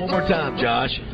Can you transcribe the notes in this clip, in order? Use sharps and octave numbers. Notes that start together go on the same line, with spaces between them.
F#3 D5 F#5
E4